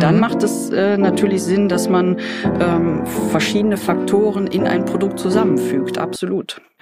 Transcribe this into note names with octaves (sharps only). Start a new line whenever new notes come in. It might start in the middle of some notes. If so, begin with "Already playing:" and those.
Already playing: D3 A#3 G4
F3 A#3 C#4 E4
G#2 F3 A3 D4 F#4
F3 A3 C4
E2 B2 G3
G#2 F3 A3
F#3 B3 D4
A#2 G3 C4 E4
A#2 F#3 B3 D4 F#4